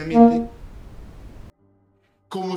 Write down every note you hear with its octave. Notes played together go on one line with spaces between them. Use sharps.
A#3